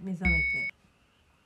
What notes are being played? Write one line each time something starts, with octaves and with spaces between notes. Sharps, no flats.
C2 C#7